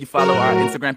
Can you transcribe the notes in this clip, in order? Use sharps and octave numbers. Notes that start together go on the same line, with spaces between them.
F#3 F#4 A#4
A2
A2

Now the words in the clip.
you follow our Instagram